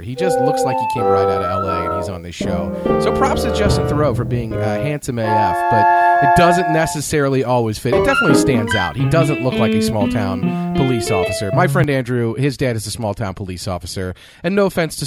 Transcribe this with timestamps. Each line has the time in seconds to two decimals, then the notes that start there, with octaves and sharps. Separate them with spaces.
0.16 C4 B4
0.66 A5
0.97 G2 B3 G4 E6
1.34 D#5
1.62 E2 D#4 F4
2.40 D#2 F3 G3
2.85 D#3 A3 G4
3.21 D3
3.65 B1 G#2 E3
4.51 G#2 G#3
5.24 F4 C#5 A5
7.92 G1 E2 G4 D5 B5 C#6
8.09 E6 F6
8.28 E3 F3 B3 D4 D#4 G#4
8.54 A#3
8.67 B5 G6
9.00 C#3
9.21 E4
9.52 A3
10.01 B3
10.43 F3
10.75 F4
11.07 A4
11.23 E5
11.53 C#3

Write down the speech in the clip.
He just looks like he came right out of L.A. and he's on this show. So props to Justin Theroux for being uh, handsome AF, but it doesn't necessarily always fit. It definitely stands out. He doesn't look like a small town police officer. My friend Andrew, his dad is a small town police officer, and no offense to